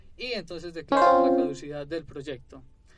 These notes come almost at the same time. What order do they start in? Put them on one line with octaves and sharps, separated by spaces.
C#4 C5 F4 C4